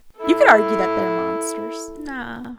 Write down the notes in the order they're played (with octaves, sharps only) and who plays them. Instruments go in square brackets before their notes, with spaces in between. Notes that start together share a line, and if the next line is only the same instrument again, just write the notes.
[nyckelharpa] E4 A4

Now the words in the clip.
You could argue that they're monsters. Nah.